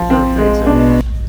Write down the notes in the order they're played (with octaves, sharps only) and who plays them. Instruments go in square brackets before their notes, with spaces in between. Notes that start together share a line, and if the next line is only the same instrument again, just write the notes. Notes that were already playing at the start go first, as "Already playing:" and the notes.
Already playing: [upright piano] F3
C4
G#3
[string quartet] B2 [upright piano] D4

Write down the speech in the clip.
那再者，